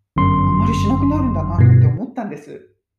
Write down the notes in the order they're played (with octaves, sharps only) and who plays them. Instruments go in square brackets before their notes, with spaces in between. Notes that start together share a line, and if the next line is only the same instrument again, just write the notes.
[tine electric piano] G1 F#2 C6
[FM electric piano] G2 B2